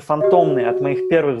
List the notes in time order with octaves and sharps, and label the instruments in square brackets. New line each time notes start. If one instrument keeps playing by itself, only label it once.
[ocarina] F#4 [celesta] G4 D#5